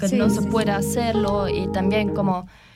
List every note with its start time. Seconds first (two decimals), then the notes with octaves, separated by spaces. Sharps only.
0.21 F2 C3 D#3 G#3 A#4
1.14 G#4
2.08 D#3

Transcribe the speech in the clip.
que Sí, no sí, se sí. puede hacerlo y también como